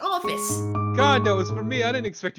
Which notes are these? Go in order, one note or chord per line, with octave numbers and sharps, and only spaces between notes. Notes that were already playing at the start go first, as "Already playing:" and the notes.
G#3 C#6
G#2
G#2 D6
G#3 C#6
G#3 D6
A2
A2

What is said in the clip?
office. God, no, it was for me. I didn't expect